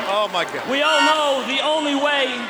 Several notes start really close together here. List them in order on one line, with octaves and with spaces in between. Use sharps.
F6 F#6 C#6 A#5